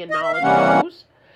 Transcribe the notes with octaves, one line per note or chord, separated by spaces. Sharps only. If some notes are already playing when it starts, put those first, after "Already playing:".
D#5
E5
F5
C3 E3 G3 A#3 C#4 F#5